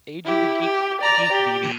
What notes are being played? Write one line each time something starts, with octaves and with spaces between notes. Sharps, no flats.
E4 G4
G4
D5 A#5
G4